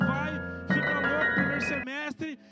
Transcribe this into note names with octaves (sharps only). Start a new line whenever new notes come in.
F2 F6 G#6
A#3
F2 F#6 A#6
B6
F#6 A#6
A#3 F6 G#6
F#6 A#6
F2 G#6 B6
D#7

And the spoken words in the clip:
vai, fica louco, primeiro semestre,